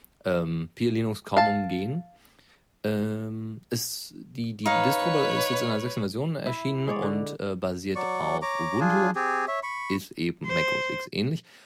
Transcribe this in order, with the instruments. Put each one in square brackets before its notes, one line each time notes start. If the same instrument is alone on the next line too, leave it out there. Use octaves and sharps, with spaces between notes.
[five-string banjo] F5 A5
[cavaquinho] D#4 F5 [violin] B4 C#5
[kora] E4
G#3 C#5 D5
D3
[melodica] F#3 D5 C#6
C#5 A#5 D6
D4 F4 G#4
C4 G4 G#4
C#5 E5
B5 C#6
[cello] C5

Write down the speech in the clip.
ähm, Pier Linux kaum umgehen. Ähm, ist die die Distro ist jetzt in der sechsten Version erschienen und äh, basiert auf Ubuntu, ist eben Mac OS X ähnlich